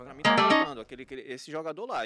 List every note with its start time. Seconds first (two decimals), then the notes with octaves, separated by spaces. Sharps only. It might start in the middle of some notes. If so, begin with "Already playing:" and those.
0.25 G#3 A#3
0.37 G3 A3
0.50 C#4 D#4